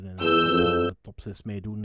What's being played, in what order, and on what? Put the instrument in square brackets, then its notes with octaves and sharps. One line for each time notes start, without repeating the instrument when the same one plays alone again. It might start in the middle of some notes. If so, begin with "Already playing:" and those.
[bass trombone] E2 [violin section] E6 G6
[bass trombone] F2